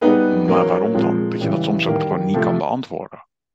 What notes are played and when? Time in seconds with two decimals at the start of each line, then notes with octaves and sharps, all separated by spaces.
0.01 G3 B3 D#4 G#4 B4
0.48 F#3 A#3 C#4
0.94 A#2 F3 G#3 C4
1.41 C#3 E3 G3
1.87 D#3 G3 A#3
2.34 C3 F3 A3 C4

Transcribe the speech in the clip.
maar waarom dan? Dat je dat soms ook gewoon niet kan beantwoorden.